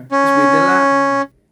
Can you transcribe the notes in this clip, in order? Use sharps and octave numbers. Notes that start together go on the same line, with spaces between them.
C#4